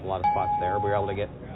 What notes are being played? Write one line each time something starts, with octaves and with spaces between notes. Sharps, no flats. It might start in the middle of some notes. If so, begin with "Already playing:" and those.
G#5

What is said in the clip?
a lot of spots there. We were able to get